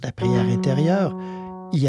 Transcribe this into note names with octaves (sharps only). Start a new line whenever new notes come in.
F#3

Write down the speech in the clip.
de la prière intérieure y